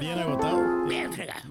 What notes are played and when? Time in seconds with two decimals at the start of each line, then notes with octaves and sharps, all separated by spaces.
0.16 E4
0.27 C4
0.39 A4
0.51 F4
0.63 G#4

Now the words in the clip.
bien agotado. Bien fregado.